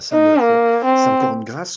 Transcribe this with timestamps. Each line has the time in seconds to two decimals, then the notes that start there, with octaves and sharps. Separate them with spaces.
0.12 D#4
0.40 A#3
0.84 C4